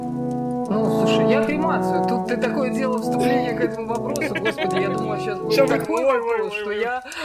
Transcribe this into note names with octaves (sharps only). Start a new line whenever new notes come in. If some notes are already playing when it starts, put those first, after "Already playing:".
Already playing: C#2 C#3 E3 B3
E2 C#3 E3 A3
E2 B2 F#3
F#2 E3 A3
C#2 C#3 E3 B3
A3
C#2 B2 A3
C#4
F#2 C#3 E3 F#4
F#4
E2 C#3 E3 A4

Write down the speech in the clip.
Ну, слушай, я кремацию. Тут ты такое дело вступление к этому вопросу. Господи, я думала, сейчас будет сейчас такой ой, вопрос, ой, ой, что я